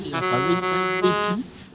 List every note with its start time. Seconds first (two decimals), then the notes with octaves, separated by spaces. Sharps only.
0.13 E3
0.21 F#3
0.62 F#3
1.02 G#3